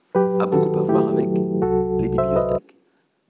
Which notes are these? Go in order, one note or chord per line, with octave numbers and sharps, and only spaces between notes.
F#3 G4 B4
D#3 F#4 A4
A3 E4 G4
F#3
C2 F#4 A4
C2
C5 E5
B4 D#5